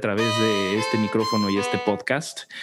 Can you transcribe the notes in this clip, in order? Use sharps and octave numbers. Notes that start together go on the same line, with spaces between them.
D#5 B5
A4 C5
C6
B3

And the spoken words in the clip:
través de este micrófono y este podcast